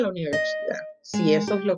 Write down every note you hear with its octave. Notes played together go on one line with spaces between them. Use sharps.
D#5
G#3
G4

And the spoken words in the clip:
la universidad, si eso es lo